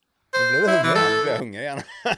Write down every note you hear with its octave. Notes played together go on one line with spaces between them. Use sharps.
C5
E4
E3
A4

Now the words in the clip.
Nu blev du hungrig. ja nu blir jag hungrig igen.